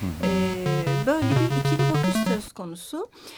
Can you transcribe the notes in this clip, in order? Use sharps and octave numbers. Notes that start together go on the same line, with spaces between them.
F#3
D3
C#3
A2
C#3
B2
C#3
C#3
C#3
D3
F#3
A3
F#3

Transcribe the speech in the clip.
Ee, böyle bir ikili bakış söz konusu.